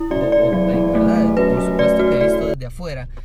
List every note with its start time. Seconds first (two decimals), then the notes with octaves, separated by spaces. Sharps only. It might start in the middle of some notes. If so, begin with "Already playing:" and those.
Already playing: E4
0.10 F#2 D5
0.24 A2
0.32 D5
0.38 A2
0.52 E2 F#3
0.74 E2 F#3
0.95 A3
1.16 A3
1.37 F#2 B4
1.57 A3
1.79 D5
1.99 F#4
2.13 B2
2.20 A2 D5